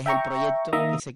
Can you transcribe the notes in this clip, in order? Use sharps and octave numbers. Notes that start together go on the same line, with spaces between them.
E5 G5 A#5 C#6
D#3 A#3 E5 A#5 D#6